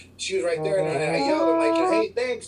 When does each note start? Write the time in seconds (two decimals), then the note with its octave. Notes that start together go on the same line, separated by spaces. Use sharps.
0.55 D#3
0.76 D#3
0.91 C#3
0.96 D#3
1.07 E3
1.18 C#4
1.28 D#4
1.38 E4
1.81 F#4
1.89 E4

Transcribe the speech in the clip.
she was right there, and I, and I yelled, "I'm like, you know, hey, thanks,